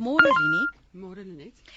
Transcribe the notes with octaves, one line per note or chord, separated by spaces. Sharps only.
F6
C#5
C6
F6